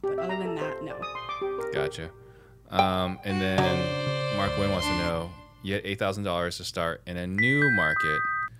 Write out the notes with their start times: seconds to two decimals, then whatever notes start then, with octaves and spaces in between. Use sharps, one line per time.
0.04 G4
0.18 E5
0.29 A#5
0.45 A4
0.62 C5
0.90 D5
1.02 D#6
1.15 C6
1.29 D6
1.42 G4
1.58 A#4
1.76 G4
2.79 G5
3.28 F#4
3.58 C#3 F#3 D4 C5 D5
4.07 C#3
4.47 D2
4.78 D4 C6
7.38 B6
7.62 G6
7.96 D#6